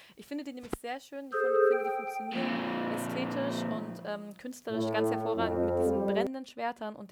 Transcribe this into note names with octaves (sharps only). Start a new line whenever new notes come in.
G#4 A4 C5
G5
F2 A#2
A2
F2
G3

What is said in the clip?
Ich finde die nämlich sehr schön. Ich finde, die funktionieren ästhetisch und ähm, künstlerisch ganz hervorragend mit diesen brennenden Schwertern und